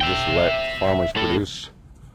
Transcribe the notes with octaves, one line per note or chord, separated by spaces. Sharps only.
E5 G5
A2 A4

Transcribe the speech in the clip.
just let farmers produce